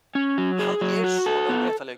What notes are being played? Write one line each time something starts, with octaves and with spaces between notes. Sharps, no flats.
C#4
F#3
G#4
F#3
F#4
A4
B3